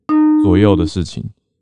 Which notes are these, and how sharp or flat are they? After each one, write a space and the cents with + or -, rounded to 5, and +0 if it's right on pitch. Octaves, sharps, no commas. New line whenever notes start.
D#4 -30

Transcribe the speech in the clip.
左右的事情。